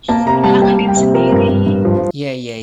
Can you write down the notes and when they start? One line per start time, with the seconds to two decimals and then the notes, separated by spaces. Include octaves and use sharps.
0.08 A#3 A5
0.26 C3 A#5
0.44 G3 A5
0.62 A#3 G5
0.79 G3
0.88 G5
0.96 C3
1.14 F3 A#4
1.32 G2
1.49 G2
1.67 G2
1.85 F3